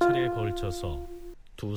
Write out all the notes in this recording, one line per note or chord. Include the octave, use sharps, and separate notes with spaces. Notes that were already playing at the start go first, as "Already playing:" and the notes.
F4